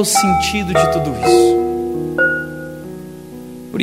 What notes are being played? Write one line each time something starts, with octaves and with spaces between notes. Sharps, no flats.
G5 E6
G#4 B4 E5 F#5 D#6
F4 A#4 F#5
C5